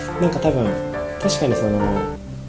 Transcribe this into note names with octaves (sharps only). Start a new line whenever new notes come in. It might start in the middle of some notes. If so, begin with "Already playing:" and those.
Already playing: D2
F3
A4
A#4
C4
D3 C5
D2 D5
F3 D5
C4 D5
D3 A#4
A4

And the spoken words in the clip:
なんか多分確かにその